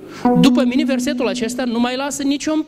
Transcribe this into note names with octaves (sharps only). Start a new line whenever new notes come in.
B3
C#4